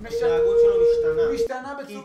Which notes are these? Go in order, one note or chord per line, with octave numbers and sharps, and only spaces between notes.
A#4